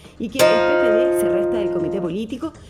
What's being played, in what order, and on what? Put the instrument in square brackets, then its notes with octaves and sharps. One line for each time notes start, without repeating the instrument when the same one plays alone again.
[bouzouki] F3 D#4